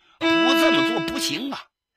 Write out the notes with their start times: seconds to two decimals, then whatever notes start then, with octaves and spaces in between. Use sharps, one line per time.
0.21 E4